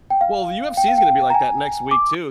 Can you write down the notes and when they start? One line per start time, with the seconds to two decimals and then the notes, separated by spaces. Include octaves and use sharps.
0.10 G5
0.21 F5
0.77 G5
0.88 F5
0.98 G5
1.30 A#5
1.34 G#5
1.91 D6